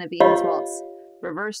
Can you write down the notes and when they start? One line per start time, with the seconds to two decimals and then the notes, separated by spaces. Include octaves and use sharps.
0.20 F4 G4 C#5 D#5 F5